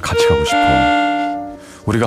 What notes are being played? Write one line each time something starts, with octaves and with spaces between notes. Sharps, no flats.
A#4
D4 F5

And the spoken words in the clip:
같이 가고 싶어. 우리가